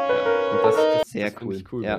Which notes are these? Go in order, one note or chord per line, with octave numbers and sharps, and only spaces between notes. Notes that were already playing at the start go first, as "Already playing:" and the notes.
Already playing: C#4 C#5 F5
B4
A#4
A#4
A4
D#4 A#4 D#5